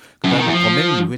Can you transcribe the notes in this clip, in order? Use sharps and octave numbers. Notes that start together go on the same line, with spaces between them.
F#2
C#3
D#3
E2
F3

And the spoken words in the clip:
그다음에 범행 이후에